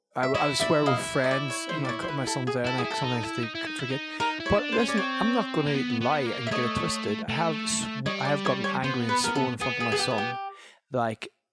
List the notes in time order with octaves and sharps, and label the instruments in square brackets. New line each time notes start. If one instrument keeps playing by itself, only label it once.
[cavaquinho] E5
[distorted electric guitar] E4 [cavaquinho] C#5 D#5
[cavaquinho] D5 E5
D#5 F5
D#5
D5
C#5
C5
D5
C#5
C5
B4
A4
G#4
[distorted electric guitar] E4 [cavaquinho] A4
[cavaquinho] G#4
[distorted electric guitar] E4
[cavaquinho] A4
[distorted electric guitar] D#4
E4
D#4
E4
D#4
E4
D#4
[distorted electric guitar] D#4 [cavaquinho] A#4
[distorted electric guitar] E4
[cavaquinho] C#5
[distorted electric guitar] D4
[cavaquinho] C5
[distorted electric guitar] C#4
[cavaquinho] D5
[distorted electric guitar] C4 [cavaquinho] C#5
[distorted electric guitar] A#3
B3
B3
A#3
[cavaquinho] E5
[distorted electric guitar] A3 [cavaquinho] C#5 D#5
[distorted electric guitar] A3
[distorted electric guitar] G3 [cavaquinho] C#5 D#5
[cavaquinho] D5
C#5
C#5
[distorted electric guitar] B3 [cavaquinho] C5
[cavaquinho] B4
A#4
A4
[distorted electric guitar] B3 [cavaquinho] G#4
[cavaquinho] G#4
G#4
G4
G#4
G4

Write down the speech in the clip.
I, I swear with friends. and My mm. son's there, and I sometimes to forget. But listen, I'm not going to lie and get it twisted. I have sw- I have gotten angry and sworn in front of my son, like